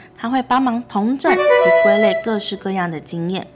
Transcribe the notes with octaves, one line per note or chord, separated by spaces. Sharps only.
F#4
D5
B4
E5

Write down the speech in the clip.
它会帮忙统整及归类各式各样的经验。